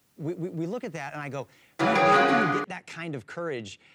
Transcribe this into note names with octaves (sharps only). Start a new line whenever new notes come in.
A2 C#3 E3 F#3 F4
G3 G#4 A#4 C#5 G5
G#3 A3 C#4 D#4 F4 F#4
B2 D3 F#3 A#3
G#3